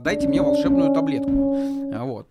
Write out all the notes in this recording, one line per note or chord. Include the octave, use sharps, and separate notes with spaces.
D4
C#4
D4
C#4
C#4